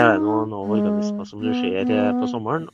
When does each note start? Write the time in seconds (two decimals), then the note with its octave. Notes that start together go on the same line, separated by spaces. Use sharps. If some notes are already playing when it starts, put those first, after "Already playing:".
Already playing: D#4
0.64 G#3
1.40 B3
1.78 B3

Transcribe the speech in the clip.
er noen, noen organismer som du ser eh, på sommeren.